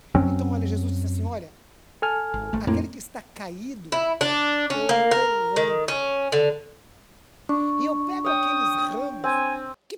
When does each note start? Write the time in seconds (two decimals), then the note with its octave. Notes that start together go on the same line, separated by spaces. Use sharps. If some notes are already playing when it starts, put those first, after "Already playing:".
0.15 F#2 F#3 C4 C#4
2.02 A4 G#5 F6
2.34 G#1
2.53 G#1 A3
2.67 F2 A2 A#3 C4
3.92 E4
4.21 D4
4.70 C#4
4.89 A#3
5.11 A#4
5.56 D#3
5.88 C#4
6.32 D3
7.49 D4 C#6
8.24 C#5 G5 D#6
9.24 C4 G#5